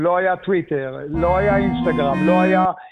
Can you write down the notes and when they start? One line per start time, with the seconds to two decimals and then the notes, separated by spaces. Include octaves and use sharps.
1.14 C#2 D3 F3 A#3
1.48 F1 E3 B3
1.82 F4
2.10 F#3 D#4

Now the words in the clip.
לא היה טוויטר, לא היה אינסטגרם, לא היה